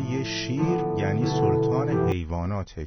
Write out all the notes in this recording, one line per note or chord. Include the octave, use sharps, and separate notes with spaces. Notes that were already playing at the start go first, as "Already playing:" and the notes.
Already playing: A2 F3 A3
D3 F3 B3 E4 A4
B2 B3 E4 A4
E3 B3 E4 G4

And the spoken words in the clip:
یه شیر یعنی سلطان حیواناته